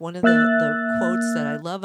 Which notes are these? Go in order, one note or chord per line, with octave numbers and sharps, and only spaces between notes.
A#3 E5 E6 F#6 A6